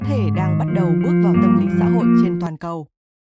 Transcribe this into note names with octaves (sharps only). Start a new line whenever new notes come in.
G#2
D#3
F3
F3
G2 A#3
F3
F3 A#3